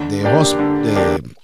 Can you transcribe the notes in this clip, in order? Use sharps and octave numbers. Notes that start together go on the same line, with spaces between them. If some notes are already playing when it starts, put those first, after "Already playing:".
Already playing: D3
A#3 D4 G4
D3
A#3 D4 G4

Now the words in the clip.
de, de,